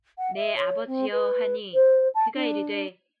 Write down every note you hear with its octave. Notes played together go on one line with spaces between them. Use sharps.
F#5
E5
C#5
C4
B4
C5
A5
D4